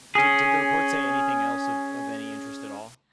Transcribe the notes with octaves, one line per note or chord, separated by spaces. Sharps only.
C#4 G#4